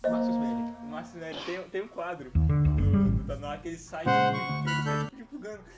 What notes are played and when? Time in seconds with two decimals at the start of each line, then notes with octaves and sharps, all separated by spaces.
0.04 A#3 C5 D#5
2.35 D#2
2.49 D3
2.65 D2
2.78 F#1
2.93 G3
3.05 A1
4.06 A#2 C#3 G#3 C5 F#5
4.33 C#6
4.49 D2
4.67 B5 F6 F#6
4.86 D4 A4 G6